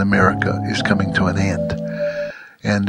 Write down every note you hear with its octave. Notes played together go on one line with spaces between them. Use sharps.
G#2 C#3
E3 A3 C4
D5